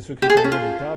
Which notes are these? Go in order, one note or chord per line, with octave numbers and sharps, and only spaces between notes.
G4
G#4
A4
C#4
F4